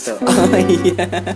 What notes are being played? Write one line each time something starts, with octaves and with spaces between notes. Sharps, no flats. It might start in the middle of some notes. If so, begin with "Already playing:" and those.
B3 C#4 F#4 G4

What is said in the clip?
mito. Oh iya.